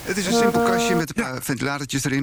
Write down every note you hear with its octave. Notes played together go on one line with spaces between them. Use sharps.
A#3
A#3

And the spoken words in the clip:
Het is een simpel kastje met een paar ventilatortjes erin.